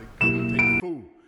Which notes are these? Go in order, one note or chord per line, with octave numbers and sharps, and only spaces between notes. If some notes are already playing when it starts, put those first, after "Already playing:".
B2 F#3 A#3 E4 G4 E7
D7